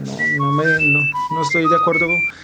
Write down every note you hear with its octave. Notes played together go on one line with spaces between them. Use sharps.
B6
C#6
G6
E7
B5
B5
C7
D#6
C#7
D7